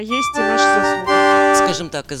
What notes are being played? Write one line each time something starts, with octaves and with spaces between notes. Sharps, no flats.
D6
D4 G4 A5
G5
A#5
D4 G4 C6